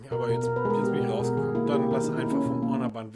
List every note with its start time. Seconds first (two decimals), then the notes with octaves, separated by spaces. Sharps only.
0.11 B2 A#4
0.29 B2 A#4
0.44 B2 A#4
0.56 B4
0.65 G#3 G#4
0.70 A#4
0.83 B3 G4
0.96 G4
1.01 B2
1.10 G#4
1.19 B2 A#4
1.37 D#3 G#4
1.55 A#3 E4
1.66 G#4
1.73 A#3 G4
1.91 D#3 A#4
2.04 D#4
2.09 D#3
2.17 E4
2.26 A#3
2.31 C#4
2.45 B2
2.62 A#3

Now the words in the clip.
aber jetzt, jetzt bin ich rausgekommen. Dann lass einfach vom Honorband